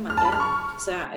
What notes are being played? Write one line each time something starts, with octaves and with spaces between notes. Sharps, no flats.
F6
A5
B5
F6
C#6